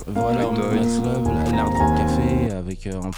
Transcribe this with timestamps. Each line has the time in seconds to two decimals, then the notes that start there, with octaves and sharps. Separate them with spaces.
0.15 A#3 F5
0.43 A#2
0.71 A#3
0.98 A#3
1.25 D#2 G#5
1.52 C4 A#5
1.75 A#5
1.80 D#2 G#5
2.08 C4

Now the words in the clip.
Voilà. Max Club, l'Hard Rock Café, avec, euh,